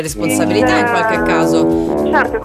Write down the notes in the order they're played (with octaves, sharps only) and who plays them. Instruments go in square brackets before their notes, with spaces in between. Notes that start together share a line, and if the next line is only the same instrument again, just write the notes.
[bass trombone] G#2
E2
D2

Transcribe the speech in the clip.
responsabilità Il- in qualche caso. Certo, il